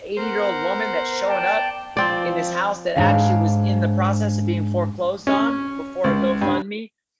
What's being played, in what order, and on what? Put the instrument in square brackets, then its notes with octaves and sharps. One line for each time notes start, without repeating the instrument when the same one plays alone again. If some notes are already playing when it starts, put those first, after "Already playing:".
[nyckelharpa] B3 F#5 [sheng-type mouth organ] A#4 [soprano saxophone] C5
[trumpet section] D5 G5 A5
[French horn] F3 [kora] C4 D5
[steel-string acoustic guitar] G#2 D4 C#5 F5
[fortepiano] C#4
C#2
G2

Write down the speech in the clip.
80 year old woman that's showing up in this house that actually was in the process of being foreclosed on before a GoFundMe